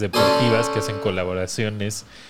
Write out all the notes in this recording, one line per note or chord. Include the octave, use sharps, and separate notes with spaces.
C#4 D4 A4 C5 D5 G#5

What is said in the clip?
deportivas que hacen colaboraciones